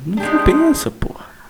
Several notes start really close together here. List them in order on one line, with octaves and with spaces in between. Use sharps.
D4 G4 G#3 D#4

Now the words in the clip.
Não compensa, porra.